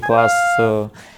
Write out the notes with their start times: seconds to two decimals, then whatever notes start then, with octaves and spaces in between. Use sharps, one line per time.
0.03 G#5
0.10 C5
0.18 F5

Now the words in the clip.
класс, э,